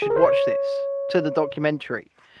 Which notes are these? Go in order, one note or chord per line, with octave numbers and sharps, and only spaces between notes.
G#4
A#4
C5
C#5